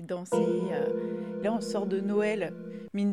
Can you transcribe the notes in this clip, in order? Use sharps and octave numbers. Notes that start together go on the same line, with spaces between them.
F3 G#3 A3 F4 A#4 B4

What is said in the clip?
de danser. Là, on sort de Noël, mine